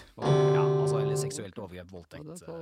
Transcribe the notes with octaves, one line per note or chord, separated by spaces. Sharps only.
D2 C3